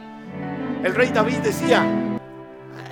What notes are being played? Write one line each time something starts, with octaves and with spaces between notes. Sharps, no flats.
F#2 D3 F#3 B3
C4
F#2 D3 F3 A3 C4
D4
B2 G#3 B3 E4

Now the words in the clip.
El rey David decía,